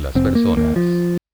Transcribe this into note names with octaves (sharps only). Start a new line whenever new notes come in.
F1 C4
A#3
D#2 A#3
F3